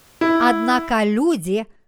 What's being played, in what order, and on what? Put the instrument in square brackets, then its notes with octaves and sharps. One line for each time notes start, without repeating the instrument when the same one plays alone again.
[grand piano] E4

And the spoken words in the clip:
однако люди,